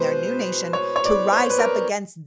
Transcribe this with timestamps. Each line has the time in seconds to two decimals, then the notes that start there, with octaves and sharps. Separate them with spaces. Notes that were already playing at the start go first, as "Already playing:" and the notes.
Already playing: B2 G#3 B4 C5
0.73 C#5
0.96 C#5
1.05 D5
1.33 C5
1.37 C#5
1.50 B4
1.58 A#4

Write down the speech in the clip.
their new nation to rise up against